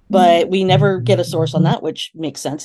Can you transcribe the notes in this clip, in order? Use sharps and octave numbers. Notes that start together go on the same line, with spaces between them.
G#3 B3
A#2 D3
B2
B2 D#3
D3 F3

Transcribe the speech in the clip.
but we never get a source on that, which makes sense.